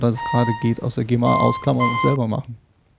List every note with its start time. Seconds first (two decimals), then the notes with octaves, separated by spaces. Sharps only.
0.17 A#5
1.26 C6
1.81 C6